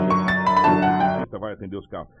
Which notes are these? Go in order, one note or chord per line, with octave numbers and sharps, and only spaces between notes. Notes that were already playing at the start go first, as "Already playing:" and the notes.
Already playing: G1 F#2 D3 F#3
C#6
A6
B5
B5
G1 F#2 D3 F#3 A5
F#5
G5